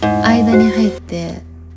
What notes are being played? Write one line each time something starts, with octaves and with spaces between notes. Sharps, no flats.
G#2
F#4 C5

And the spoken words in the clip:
間に入って